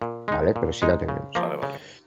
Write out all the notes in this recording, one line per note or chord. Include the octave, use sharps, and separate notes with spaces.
A#2
G#3 D#4
A#2
G#3 D#4
C#3
F3 A#3
C#3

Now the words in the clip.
¿vale? Pero sí la teníamos. Vale, vale.